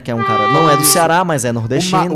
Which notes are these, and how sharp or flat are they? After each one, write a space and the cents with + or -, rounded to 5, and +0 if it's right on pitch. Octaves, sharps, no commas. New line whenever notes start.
G4 -5